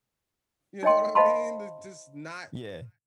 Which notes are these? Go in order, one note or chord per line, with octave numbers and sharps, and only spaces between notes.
D#4 C#5 D#5 G5 C6
C5 D#5 F5 A5 B5 C6